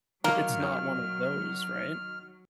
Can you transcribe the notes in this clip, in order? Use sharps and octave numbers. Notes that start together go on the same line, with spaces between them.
D#3 F#3 A#3 F6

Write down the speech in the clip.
it's Not. not one of those, right?